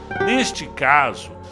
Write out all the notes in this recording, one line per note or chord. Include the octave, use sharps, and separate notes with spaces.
G4 F#5 G5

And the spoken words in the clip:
Neste caso,